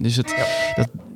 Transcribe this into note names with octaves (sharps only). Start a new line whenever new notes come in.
D#4 E5